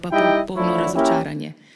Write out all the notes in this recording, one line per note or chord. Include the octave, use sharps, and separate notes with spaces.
G3 D#4 E4 G4 D#5 G5
F3 F#3 A3 D4 E4 F#4
A#3 C#4 E4 G4 A#4